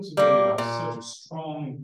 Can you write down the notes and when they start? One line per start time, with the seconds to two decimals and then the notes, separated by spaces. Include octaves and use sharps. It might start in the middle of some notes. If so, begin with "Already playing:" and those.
0.17 G3 A#3
0.58 A#2